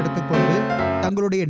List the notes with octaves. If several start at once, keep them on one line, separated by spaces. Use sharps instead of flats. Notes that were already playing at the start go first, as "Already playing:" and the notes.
Already playing: C#3 F#3 A3 C4
F#3 A3 C4
F5
F#2 E5